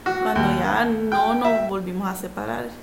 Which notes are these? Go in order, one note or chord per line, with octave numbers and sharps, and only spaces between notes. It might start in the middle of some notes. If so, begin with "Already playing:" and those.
F#4
D#2
G5
E5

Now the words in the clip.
cuando ya no nos volvimos a separar